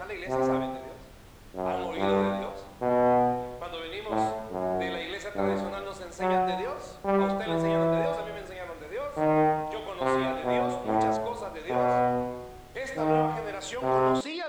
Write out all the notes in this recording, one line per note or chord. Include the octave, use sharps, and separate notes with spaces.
C3
F#2
G2
B2
A2
F#2
G2
F#3
G3
E3
D#3
C3
B2
A2
B2
D#3
C3